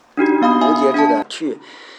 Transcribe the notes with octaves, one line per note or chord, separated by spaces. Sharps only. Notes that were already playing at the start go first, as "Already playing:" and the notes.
D4 D#4 F#4 G4
B3 F5 B5 D#6
E5 G#5 D#6
D4 A5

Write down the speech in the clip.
无节制的去